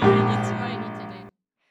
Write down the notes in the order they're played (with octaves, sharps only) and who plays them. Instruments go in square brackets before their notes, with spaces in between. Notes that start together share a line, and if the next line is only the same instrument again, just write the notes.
[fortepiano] A#1 G#2 G4